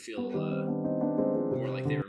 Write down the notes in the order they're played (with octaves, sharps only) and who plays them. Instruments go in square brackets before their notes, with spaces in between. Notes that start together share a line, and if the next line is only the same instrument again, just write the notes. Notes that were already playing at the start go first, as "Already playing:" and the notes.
[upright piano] G3 B3
D#3 G3
C4 D#4
B3 D4
C4 D#4
B3 D4
G#3 C4
F3 G#3
C3
D3